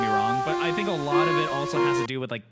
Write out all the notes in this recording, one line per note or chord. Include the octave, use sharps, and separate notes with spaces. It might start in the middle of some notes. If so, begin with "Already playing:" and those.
Already playing: G4
F4
F4 C#5
F4 A#4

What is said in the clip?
me wrong but i think a lot of it also has to do with like